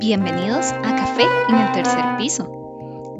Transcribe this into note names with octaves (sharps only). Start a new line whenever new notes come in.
C4
C4
C4
B4
C4
B3